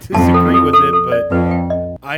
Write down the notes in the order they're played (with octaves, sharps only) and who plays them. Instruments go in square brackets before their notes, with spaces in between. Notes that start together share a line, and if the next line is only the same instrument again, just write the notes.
[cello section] F2 [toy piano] A5
[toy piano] A4
A4
A4
A4
D5
[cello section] F2 [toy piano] B4
[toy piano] G5
D#5